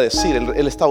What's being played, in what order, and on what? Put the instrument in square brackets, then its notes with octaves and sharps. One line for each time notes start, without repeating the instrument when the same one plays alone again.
[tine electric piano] G1 [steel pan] D#4 G#5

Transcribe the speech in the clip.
decir, él, él, estaba